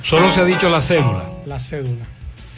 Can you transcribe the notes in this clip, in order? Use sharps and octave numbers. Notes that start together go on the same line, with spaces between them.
G3 C#4 D#4 A4 D5
F3 G4 B4
E3 F#3